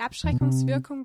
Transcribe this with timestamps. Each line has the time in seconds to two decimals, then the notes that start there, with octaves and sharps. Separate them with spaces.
0.24 E2
0.32 B2
0.41 C3